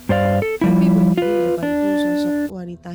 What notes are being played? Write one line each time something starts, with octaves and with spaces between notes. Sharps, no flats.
G2 C5 D5 F5
A4
F3 G3 E4
F4 B4
D4